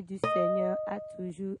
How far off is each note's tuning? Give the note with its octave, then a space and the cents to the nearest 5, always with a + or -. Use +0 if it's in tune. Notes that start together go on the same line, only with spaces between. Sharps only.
D#5 -5